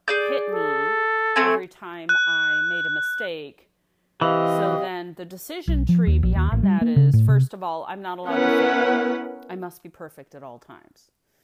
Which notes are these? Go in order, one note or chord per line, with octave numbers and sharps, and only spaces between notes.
G#4 D5 G6
A4
A3 C4 G#5
F#6
C3 E3 G4 D#5 F5
B1
F3
D#2
A#1
D#2
A1
G3
A#3
C#3
A2
C3
B3 C#4 E4 A#4 B4 F#5